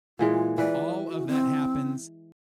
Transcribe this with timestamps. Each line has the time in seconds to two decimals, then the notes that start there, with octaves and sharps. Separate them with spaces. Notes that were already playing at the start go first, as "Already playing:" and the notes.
0.19 A#2 E3 G#3 F4
0.58 E3 B4 D5
1.07 F#4
1.27 C4